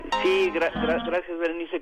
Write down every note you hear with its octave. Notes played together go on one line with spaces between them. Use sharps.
G#3 C4 A#5
A1 G#3 A#3 B3